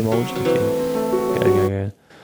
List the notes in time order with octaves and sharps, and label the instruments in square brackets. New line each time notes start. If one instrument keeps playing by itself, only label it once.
[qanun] F#3 [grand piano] F#4
[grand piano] C4
[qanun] F#3
[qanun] E3 [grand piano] C5
[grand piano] A3
C4
A3
F#4
F#3
F#4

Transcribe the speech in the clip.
Emoji. Okay. Geil, geil, geil.